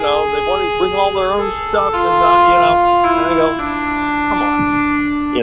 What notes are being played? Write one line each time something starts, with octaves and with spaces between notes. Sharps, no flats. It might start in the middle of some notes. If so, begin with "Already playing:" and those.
Already playing: G#4
A4
F4
E4
D4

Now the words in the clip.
know, they want to bring all their own stuff and not, you know, and I go, come on, you